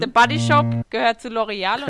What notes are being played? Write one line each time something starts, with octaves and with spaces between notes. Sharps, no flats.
A#2